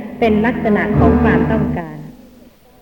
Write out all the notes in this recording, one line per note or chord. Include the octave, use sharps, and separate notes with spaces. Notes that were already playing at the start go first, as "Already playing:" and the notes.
E2
G#3
D#2 D3 B3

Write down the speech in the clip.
เป็นลักษณะของความต้องการ